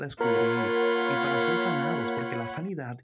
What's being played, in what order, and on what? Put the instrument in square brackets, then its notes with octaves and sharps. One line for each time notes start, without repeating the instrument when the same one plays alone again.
[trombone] A#3 [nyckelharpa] F4 [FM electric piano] A#4 [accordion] C#5 F#5 B5